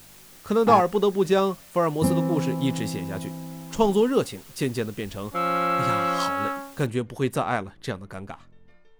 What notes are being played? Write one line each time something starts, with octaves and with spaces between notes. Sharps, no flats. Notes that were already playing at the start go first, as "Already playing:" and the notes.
A2 A4 G#5 A5
E3 C4
F3 C#4 E6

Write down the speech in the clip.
柯南道尔不得不将福尔摩斯的故事一直写下去，创作热情渐渐的变成“哎呀，好累，感觉不会再爱了”这样的尴尬。